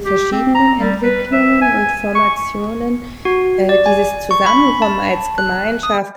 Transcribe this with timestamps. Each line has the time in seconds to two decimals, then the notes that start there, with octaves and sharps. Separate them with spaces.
0.05 G4
0.32 C4
0.55 A#5
0.78 G3
1.04 B4
1.33 E5
1.61 G#5
2.15 C#6
3.25 F#4
3.69 D5
3.86 G#5
4.31 C#6
4.46 B5
4.82 A5
5.38 F#6
5.83 D#6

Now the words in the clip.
verschiedenen Entwicklungen und Formationen, äh, dieses Zusammenkommen als Gemeinschaft,